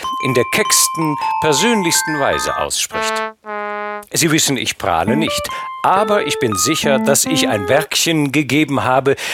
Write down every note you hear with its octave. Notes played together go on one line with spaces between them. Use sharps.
C6
D7
C6
A#5
A5
C7
G6
A6
D#6
D6
A3
G#3
A3
D5
C6
A4
D#6
A3
C4
G#4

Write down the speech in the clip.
in der kecksten, persönlichsten Weise ausspricht. Sie wissen, ich prahle nicht, aber ich bin sicher, dass ich ein Werkchen gegeben habe,